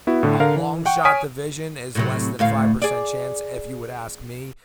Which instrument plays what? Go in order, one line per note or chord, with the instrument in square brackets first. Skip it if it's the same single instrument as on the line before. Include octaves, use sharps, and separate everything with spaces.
[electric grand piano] B3 E4 F#4
A2 D3
D3 A#4 F5
E3
F#5 G5 C#6
C#5 G#5 D#6 F6 B6 D7
[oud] A2 C3 F#3
D2 A2 F5
G#4 D5